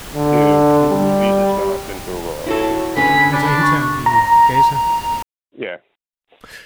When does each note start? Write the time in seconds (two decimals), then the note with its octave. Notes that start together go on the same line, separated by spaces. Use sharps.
0.15 D3
0.91 G3
2.46 E4 F#4 A4 C#5
2.96 D3 C#4 B4 G#5 B5
3.33 D4 B5
3.62 C#6
4.06 A#5